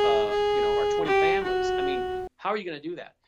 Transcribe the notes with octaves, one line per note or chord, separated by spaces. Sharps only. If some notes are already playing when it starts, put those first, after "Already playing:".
Already playing: G#4
G#4
G4
F#4